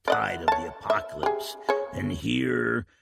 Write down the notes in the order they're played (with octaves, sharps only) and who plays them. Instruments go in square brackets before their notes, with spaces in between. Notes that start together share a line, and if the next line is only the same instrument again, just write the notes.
[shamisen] D5 D#5 F#5
C#5 A5
E5
G4 G#4
G#4 C#5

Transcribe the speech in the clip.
tide of the apocalypse, and here